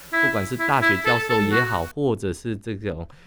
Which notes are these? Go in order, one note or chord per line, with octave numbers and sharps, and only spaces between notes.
E4
E4
E4
A4
A4
F#4